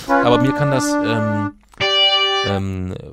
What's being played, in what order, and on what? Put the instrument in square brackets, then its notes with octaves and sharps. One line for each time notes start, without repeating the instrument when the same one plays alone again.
[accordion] C#4 F4 B4
D4
[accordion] G4 [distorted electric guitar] D5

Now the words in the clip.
Aber mir kann das, ähm, ähm,